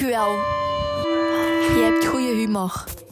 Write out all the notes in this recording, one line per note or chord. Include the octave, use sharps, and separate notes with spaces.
D5 C6
E4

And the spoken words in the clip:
u wel. Je hebt goede humor.